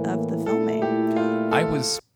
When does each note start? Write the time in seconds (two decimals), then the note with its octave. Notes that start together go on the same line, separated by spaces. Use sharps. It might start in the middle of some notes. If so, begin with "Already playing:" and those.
Already playing: A2 E3 A#3
0.46 A#2 A3 E4 A4
0.82 G4
1.16 F4
1.51 A4